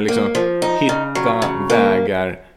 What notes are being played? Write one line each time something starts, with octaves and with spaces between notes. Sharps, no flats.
A#3
F3
D#4
C#3
F#3
C#3
A#3